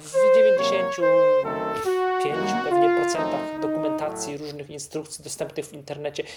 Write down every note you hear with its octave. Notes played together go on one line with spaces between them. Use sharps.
C5
C3 F#3 A#3 C#5
C5
F#2 D#3 A3 C4 A4
F#4
F#2 D#3 A#3 F#4
F4
F#2 F3 A3 C4 D#4
D#4
A2 F#3 A3